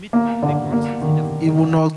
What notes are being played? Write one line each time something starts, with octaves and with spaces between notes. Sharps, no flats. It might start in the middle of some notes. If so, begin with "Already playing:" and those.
A#3
D3
A#3
D#3